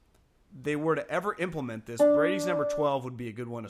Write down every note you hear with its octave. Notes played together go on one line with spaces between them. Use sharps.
D4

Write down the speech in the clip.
they were to ever implement this, Brady's number 12 would be a good one to